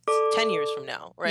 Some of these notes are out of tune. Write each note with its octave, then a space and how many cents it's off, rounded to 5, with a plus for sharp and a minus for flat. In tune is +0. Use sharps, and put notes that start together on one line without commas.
A4 +0 D5 +15 D6 +0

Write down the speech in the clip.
ten years from now, right?